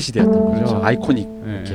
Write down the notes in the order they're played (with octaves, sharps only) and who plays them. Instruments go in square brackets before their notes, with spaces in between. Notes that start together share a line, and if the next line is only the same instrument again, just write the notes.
[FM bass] G3 [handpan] A3